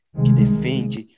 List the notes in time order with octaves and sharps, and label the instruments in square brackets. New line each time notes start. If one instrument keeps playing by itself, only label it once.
[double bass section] C2 C3 D#3 G#3